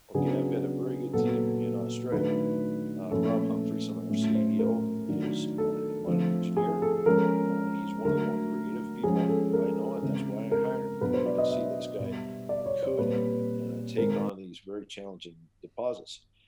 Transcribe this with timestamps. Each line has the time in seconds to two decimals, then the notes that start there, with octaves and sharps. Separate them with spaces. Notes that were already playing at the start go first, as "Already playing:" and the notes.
0.14 C#3 F#3 B3 D4 G#4
1.13 A#2 F#3 B3 A4
2.12 D#3 F#3 A3 D4 B4
3.10 A#2 F3 A3 C#4 A4
4.10 A2 F#3 A3 C#4
4.35 C5
4.59 A#4
5.08 D#3 F#3 A3 D4
5.58 A4
6.07 D3 F3 A3 C4
6.57 G#4
6.82 A4
7.06 F3 G#3 C#4 A#4
8.05 D3 F#3 A3 A#4
9.04 F3 G#3 C#4 G#4
9.29 A4
9.53 A#4
10.02 C#3 E3 G#3 C4
10.52 A#4
11.01 B2 F#3 B3 D4 B4
11.14 C5
11.26 D5
11.38 D#5
11.51 E5
12.00 B2 G3 B3
12.49 D5
12.66 C#5
12.83 C5
12.98 A#2 G3 C4 B4
13.97 D#3 G#3 C4 A#4